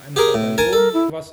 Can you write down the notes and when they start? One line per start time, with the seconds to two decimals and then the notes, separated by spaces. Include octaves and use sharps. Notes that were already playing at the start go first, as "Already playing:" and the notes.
0.16 G4 G#4 A#4
0.34 A2
0.58 A#4 G#5 A5
0.73 A4 A#4
0.94 E4